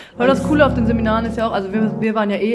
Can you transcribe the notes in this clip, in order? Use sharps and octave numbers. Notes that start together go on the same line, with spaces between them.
C#2 A2 F3 F#3 B3 C#4
D3 F#3 G#3 A#3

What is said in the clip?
weil das Coole auf den Seminaren ist ja auch, also wir, wir waren ja eh